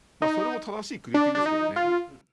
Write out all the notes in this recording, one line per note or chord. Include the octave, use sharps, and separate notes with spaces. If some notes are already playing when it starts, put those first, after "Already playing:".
D#4
D4
D4
D#4
F4